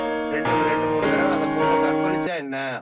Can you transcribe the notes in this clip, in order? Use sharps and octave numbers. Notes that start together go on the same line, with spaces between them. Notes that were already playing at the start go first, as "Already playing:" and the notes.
Already playing: A#3 D#4 C#5
A#2 F3 A#3 D#4
D#3 G#3 C#4
D#3 C#4 A#4 C#5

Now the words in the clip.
ரெண்டு ரெண்டு மூணு தடவை அந்த பொண்ணு கற்பழிச்சா என்ன?